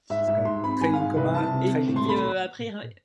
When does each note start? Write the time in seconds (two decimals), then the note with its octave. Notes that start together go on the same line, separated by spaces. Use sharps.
0.10 G#2 E5
0.27 G#2 E5
0.45 G#2 C6
0.64 C4 B5
0.81 G#2 G#5
0.93 F5
0.99 G#2
1.16 C2 B4
1.34 C2 A5
1.53 C3
1.70 C4
1.88 A2
1.96 C6
2.05 A3 B5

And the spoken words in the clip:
C'est quand même trailing comma, Et trailing puis feature. euh, après,